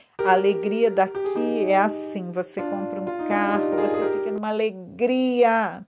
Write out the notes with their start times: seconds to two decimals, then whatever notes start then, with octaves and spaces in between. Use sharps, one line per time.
0.19 G4 A#4
1.15 G4
1.24 G#4
1.35 D#4 G4
2.58 D4 F4
3.07 F4
3.19 D#4
3.30 D4 F4
3.48 F4
3.54 D#4 G4
3.72 A#4
3.78 F4 G#4
3.94 G#4
4.02 G4 A#4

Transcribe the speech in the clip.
A alegria daqui é assim: você compra um carro, você fica numa alegria.